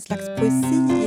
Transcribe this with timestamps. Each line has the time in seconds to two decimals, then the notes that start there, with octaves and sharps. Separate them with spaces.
0.10 G3
0.37 C3
0.63 C3
0.89 D4 F4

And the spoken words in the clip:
slags poesi i